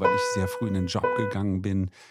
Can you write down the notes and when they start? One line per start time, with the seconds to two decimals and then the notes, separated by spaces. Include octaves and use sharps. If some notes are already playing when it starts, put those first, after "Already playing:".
0.04 B4
1.04 B4